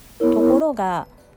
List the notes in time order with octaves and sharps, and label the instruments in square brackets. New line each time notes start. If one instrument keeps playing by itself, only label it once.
[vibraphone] B3 E4 A#4 C#5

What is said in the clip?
ところが